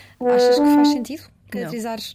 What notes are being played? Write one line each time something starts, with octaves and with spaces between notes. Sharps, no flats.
B3
D4